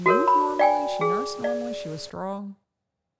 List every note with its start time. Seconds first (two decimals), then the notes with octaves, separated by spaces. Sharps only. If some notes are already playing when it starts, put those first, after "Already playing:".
0.06 F#4 A4 A#4 C#5
0.28 B5
0.59 D5 G5 G#5
1.01 G#4
1.44 D5